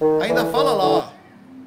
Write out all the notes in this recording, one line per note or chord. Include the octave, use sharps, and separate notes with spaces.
D#3
D3 E3
D#3
D3 E3